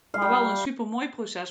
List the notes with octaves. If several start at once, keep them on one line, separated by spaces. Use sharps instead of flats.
F5
G3 G5